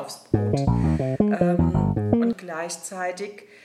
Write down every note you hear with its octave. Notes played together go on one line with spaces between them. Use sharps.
G#2
C#3
A#1
D#2
C3
G#3
F3
E2
G1
G#2
A#3